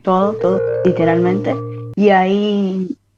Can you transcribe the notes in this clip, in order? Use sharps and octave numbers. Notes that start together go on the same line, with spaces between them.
A#2 A4
A#4
A#2 C5
A#4
D5
A#2 C5
A#2 A#4
A#2 D4
A#2
A#2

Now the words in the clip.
Todo, todo, literalmente. Y ahí,